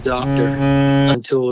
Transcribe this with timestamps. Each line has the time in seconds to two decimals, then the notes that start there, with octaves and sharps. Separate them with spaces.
0.21 C#3
0.59 C#3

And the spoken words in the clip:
doctor until